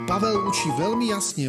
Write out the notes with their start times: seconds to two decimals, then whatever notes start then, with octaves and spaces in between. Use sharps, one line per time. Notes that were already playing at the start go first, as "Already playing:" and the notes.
Already playing: A#2
0.10 D#6
0.23 D#6
0.35 C#6
0.46 B5
0.58 A#5
0.69 G#5
0.81 A#5
0.93 B5
1.08 C#6